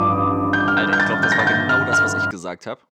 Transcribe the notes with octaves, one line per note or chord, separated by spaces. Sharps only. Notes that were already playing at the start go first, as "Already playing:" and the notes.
Already playing: A1 G2 F3 D6 D#6
G6
F6
G6
G6
A6
G6
A#6
A6
G6
F6
F6